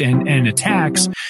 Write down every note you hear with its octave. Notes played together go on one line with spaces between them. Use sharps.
F#3 C4 E4 G4
C3
F#3 C4 E4 G4
F#3